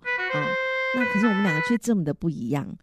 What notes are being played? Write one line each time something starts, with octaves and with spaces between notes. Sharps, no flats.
B4
F#4
C5
C5
B4
A4
B4